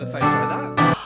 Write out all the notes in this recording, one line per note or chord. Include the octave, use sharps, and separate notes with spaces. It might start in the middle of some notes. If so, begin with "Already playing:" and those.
Already playing: B2 C4
G3 D4 F#4 A4
C3 E3 B3 D4